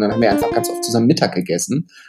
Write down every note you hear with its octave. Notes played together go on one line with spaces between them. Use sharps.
C5
F4
D4
A#4
F4